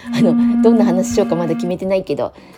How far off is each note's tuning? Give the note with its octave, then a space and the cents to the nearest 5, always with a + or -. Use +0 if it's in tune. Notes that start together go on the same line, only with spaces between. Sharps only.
A#3 +30
A#3 +5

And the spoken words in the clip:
あのどんな話しようかまだ決めてないけど